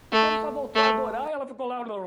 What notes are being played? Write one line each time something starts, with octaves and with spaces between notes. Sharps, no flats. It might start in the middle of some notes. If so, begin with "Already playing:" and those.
A3
A3